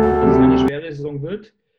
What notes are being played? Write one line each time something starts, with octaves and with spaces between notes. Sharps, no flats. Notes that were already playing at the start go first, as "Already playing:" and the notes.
Already playing: D2 A4
C3 G3